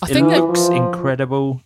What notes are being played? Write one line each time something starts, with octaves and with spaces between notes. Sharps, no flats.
E3
F3